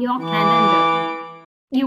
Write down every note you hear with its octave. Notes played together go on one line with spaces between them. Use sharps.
E3 D6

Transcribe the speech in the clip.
your calendar, you